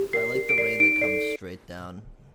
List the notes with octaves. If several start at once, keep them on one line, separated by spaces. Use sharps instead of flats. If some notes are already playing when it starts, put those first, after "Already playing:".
Already playing: G4
A#4 D5 C7
G4
D7
A#4 D5 C7
D#4 D7
A4 D5 C7